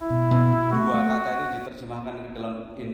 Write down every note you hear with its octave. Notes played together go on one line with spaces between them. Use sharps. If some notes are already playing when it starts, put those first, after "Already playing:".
Already playing: E4
B2
B2
B2
A3 F#4
A3